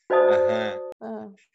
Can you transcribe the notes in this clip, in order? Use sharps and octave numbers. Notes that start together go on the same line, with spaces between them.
F#4 C5 D5 D#5 A5 D#6